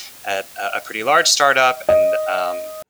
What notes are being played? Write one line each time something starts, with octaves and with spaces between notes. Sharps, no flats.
D#5